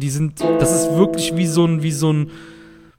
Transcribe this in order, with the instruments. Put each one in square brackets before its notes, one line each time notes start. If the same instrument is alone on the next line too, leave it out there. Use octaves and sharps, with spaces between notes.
[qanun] E3 F3 A3 D#4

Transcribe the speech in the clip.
Die sind, das ist wirklich wie so ein, wie so ein,